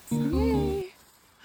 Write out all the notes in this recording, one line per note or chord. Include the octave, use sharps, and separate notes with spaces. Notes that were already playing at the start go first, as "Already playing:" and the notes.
D3 A#3
D2 C4
D3 A#3